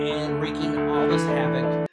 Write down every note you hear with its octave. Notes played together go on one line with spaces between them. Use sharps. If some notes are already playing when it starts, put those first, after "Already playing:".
Already playing: D2 D3 A3
D2
D3 A3
D2
D3 A3
D2
D3 A3
E3
A3 D4
E3
A3 D4